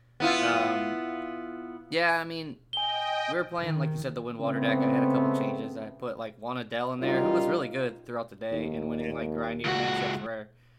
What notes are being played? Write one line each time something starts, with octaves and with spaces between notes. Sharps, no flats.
B3 E4 F4
D#5 G5 G#5 G7
D#3
C#3 G#3 A3 B3 C4
F#2 G3 D#4 F4
D#2
C#2 F#4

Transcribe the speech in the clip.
Um, yeah. I mean, we were playing like you said the wind water deck. I had a couple changes. I put like Juan Adele in there, who was really good throughout the day and winning yeah. like grindier matchups where